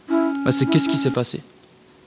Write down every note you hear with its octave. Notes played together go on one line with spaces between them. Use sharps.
C#4 E4
E4
E4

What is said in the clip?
Bah, c'est qu'est-ce qui s'est passé?